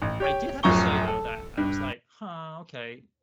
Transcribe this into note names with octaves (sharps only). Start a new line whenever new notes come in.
A1
G4 C#5 G5
D1 F#2 F3 A#5 C#6 G7
A4
G2